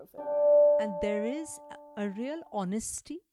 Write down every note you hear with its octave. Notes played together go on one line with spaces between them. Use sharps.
D4 G5